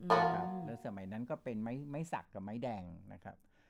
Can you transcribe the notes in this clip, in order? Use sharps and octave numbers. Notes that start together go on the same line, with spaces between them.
A#3 F4 F#4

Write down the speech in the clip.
นะครับอืมแล้วสมัยนั้นก็เป็นไม้ไม้สักกับไม้แดงนะครับ